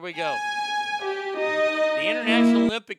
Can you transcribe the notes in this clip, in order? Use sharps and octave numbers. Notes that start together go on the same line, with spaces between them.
G#5
G4
D#4 D#5
A#3 E4